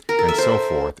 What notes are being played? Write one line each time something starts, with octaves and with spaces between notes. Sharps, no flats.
A#4
A4
E5
C5